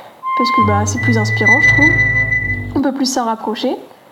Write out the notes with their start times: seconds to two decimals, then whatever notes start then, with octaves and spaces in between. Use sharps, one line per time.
0.23 C6
0.58 G2
0.97 A2 B6
1.58 A1 C3
2.38 G1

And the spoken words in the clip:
parce que bah, c'est plus inspirant, je trouve. On peut plus s'en rapprocher.